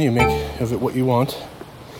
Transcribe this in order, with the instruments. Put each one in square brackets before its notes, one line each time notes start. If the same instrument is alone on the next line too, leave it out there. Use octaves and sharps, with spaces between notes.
[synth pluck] D2 A4 G5 D7